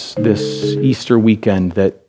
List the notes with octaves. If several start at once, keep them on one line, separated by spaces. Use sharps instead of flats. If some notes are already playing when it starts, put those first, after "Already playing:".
C#3 G#3 D#4 C5
A4
C#3 G#3 D#4 G#4
G#4